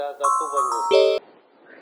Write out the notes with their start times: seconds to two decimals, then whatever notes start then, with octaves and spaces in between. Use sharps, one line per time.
0.24 C6 C#6 E6
0.57 C#6 D#6
0.72 A#5 E6
0.91 G4 A4 C#5 D#5